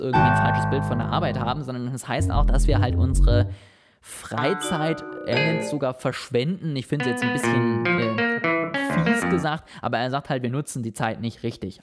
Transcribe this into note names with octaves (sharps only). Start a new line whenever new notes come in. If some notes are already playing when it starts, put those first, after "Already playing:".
G#1 F#4 G5 A5 G6
F#2
E1
G2
F2
F#1
G2
D3
D#4 F#4 D5
A#1 A3 G#4 D5
B3
B3
A#2
F3
C#5
A#3
E3
C#4
D2
A#3
F2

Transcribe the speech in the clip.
irgendwie ein falsches Bild von der Arbeit haben, sondern es heißt auch, dass wir halt unsere Freizeit, er nennt es sogar verschwenden. Ich finde es jetzt ein bisschen äh, fies gesagt, aber er sagt halt, wir nutzen die Zeit nicht richtig.